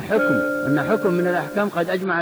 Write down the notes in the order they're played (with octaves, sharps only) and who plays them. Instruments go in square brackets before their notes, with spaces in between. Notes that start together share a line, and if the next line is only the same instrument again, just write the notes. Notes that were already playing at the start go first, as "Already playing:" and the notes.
[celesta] D4 C5 D5 F6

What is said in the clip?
حكم أن حكم من الأحكام قد أجمع